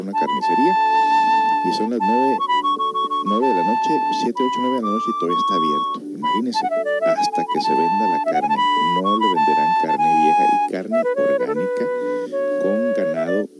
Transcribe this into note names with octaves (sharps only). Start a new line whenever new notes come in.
A5
B5
A5
A5
C#6
B5
C#6
C#6
C#6
C#6
C#6
A5
B5
D6
C#6
B5
A5
F#5
E5
D5
E5
G#5
G#5
B5
G#5
A5
E5
F#5
G#5
A5
B5
C#6
B5
A5
A5
G#5
E5
B4
C#5
B4
A4
B4
C#5
E5
D5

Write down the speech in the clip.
una carnicería y son las 9, 9 de la noche, 7, 8, 9 de la noche y todavía está abierto. Imagínense, hasta que se venda la carne. No le venderán carne vieja y carne orgánica con ganado